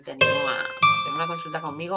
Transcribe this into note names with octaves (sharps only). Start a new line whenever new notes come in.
C5
D6